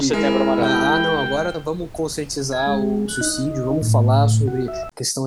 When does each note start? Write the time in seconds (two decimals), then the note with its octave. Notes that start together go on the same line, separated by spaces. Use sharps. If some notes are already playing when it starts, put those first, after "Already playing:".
0.13 D#2 G#3 E4 A#4
0.62 G5
2.52 G#5
2.67 G#3
3.08 F#6
3.21 D#4
3.81 A2
4.48 F#4
4.68 E5